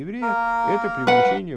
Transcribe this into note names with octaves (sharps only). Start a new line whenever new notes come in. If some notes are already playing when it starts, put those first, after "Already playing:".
A#3 A#4
B4 F#5